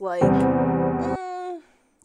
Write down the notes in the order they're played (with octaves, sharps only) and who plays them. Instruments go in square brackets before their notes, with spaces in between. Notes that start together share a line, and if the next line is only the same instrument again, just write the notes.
[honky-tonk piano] E2 C3 G3 C4